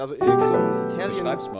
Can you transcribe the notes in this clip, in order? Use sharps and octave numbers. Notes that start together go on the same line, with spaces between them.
F#4
B2 G4
A4
F#3 A3 C#4 B4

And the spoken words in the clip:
Also irgend so ein Italien,